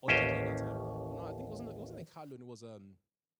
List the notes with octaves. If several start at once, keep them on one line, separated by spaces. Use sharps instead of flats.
A1 D#2 C#4 G4 C5 D#5